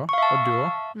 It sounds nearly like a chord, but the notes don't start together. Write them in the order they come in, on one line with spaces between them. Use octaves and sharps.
C#6 F5 E5 A5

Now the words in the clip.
òg. Og du òg.